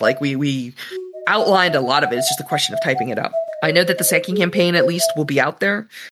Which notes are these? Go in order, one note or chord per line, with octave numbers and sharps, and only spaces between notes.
E5
F#4
D#5
E5
F#5
E5
F#5
F#5
F#5
E5
F#5
F#5
E5
F#5
E5
D#5
C#5
C5
C5
D#5
C5
G#4
C5
C5
E5